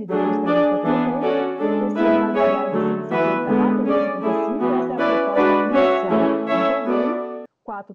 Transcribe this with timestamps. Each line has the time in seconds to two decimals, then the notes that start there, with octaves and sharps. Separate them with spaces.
0.09 F#3 A3 D4 G#4
0.46 D4 G#4 D5
0.84 E3 B3 D4 G#4
1.21 C#4 F#4 A4 D5
1.59 G#3 D4 A4
1.96 G#3 B3 E4 B4 E5
2.34 C#4 G#4 C#5 E5
2.71 D3 F#3 A3
3.09 E3 B3 F#4 B4 E5
3.46 D3 G#3 B3
3.84 C#4 G#4 D5
4.22 A3 E4 G#4
4.60 E3 B3 F#4
4.97 C#4 E4 B4 D5
5.35 G#3 D4 F#4 B4 D5
5.72 C#4 F#4 C#5 E5
6.10 E3 A3 C#4 E4 G#4
6.47 C#4 E4 A4 C#5 E5
6.85 B3 F#4 A4 D5